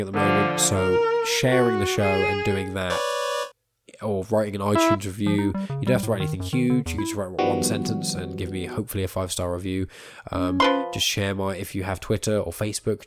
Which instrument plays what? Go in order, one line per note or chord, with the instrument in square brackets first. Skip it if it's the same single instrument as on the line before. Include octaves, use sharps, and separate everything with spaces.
[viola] D3 F3
A#4
F#4
G#4
[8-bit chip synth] B4 C#5 D5
[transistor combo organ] E4
[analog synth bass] F3
D#4
G3
C#3
G3
A2
D#3
F#2
D#3
D3
E2
E4
[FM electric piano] D#3 F3 G3 B3 F#4
[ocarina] C#4
[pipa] F3 B4 C6